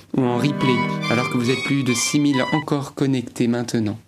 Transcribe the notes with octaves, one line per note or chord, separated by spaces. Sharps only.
D#3 G3 B3
B5 C#6
C6 D6
C#6 D#6
C6 D6
B5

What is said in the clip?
ou en replay, alors que vous êtes plus de 6000 encore connectés maintenant.